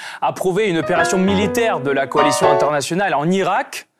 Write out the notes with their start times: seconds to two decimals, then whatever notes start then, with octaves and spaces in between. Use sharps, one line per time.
0.83 D#5
0.96 F4 B4 F5 G#6
1.28 F#2
1.42 B3
2.17 D5 D#5 F#5 A#5 C6 D6
2.42 F#4 A4 C#5 E5 A5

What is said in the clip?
approuvé une opération militaire de la coalition internationale en Irak.